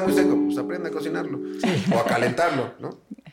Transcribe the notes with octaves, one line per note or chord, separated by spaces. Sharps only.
G3 D4 F#4 G#4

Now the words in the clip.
muy seco, pues aprende a cocinarlo o a calentarlo, ¿no?